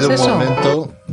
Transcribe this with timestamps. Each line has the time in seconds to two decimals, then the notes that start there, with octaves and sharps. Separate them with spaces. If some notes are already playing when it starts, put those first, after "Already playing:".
Already playing: B2 F#3 B3
0.22 B4
0.47 B4
0.57 D3 F#3 A4